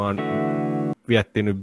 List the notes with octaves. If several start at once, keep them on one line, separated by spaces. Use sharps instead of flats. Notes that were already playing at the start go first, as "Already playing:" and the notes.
D3 E3 A3 F#4 E5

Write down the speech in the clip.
oon viettinyt